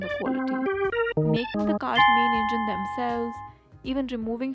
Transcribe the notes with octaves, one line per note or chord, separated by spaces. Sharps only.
D5
C4
G4
A#4
D#3
A5
G#3
G#5 C6 A6 C7 G7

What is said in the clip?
the quality, making the car's main engine themselves, even removing